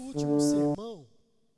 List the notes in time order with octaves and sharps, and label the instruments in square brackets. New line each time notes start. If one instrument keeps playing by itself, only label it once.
[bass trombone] D3